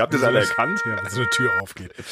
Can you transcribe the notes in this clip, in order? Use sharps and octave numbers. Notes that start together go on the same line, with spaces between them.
A#4
A#4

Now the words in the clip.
Habt ihr es alle erkannt? Ja, wenn so eine Tür aufgeht.